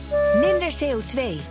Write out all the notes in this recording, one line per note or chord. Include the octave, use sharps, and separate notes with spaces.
D5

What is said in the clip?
Minder CO2.